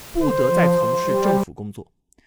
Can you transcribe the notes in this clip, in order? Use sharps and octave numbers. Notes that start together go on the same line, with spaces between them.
D3 C5
F3
G3